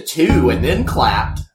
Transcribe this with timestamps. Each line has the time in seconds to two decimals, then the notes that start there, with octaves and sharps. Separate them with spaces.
0.29 E2 D3 C#4
0.57 F#1 D2